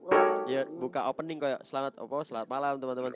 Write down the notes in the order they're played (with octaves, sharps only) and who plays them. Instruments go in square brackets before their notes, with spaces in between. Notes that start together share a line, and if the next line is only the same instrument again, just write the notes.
[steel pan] D#4 F#4 G4 A4 A#4 C#5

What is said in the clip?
ya buka opening kayak selamat apa selamat malam teman-teman.